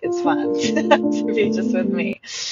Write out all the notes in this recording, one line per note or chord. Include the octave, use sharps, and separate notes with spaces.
F4
D4
A#4
A3
F4
D4
A#4
A3
B3
G3